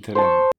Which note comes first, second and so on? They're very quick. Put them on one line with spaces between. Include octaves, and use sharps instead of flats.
C5 A5 E6 C#6